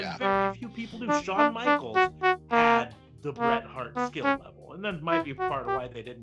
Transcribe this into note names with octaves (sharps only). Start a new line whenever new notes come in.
G3
D4
D4
D4
F#4
F#4
A#3
A#3
B3
C#4
E4
F#4
G4